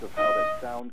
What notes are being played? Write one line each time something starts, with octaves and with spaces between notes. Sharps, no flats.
D#5